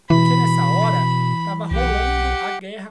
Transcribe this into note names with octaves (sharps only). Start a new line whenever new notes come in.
B2 E3 B5
B1 G4 F#5